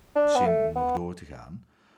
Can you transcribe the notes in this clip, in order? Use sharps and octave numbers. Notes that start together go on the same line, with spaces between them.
D4
B3
A3
B3